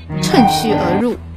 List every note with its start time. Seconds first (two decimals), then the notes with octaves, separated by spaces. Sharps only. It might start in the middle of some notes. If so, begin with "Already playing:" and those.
0.08 D#2 D#3 F#3
0.31 F#5
0.38 G5
0.67 G#2 D#3 G#3 B3 D4